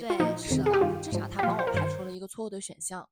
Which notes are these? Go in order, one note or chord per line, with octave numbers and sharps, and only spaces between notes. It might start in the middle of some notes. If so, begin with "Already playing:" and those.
F4
A#2 F3 D#4
F2 C3 D#3
G#4
G4
G2 D#3 F4
G#2 F3
G4
A#2 F3 F4
C5
A#4
G2 D#3 C5